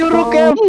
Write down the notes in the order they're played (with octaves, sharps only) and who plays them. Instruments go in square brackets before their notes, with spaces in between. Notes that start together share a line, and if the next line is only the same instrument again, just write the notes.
[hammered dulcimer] A#3